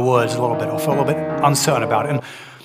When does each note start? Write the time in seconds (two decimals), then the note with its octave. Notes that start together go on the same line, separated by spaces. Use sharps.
0.15 D#3 C4
0.53 E3
0.92 E2
1.30 C#3
1.68 D3 A#3